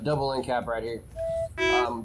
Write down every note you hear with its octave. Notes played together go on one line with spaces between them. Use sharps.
E5
E4 F#4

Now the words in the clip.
double end cap right here. Um,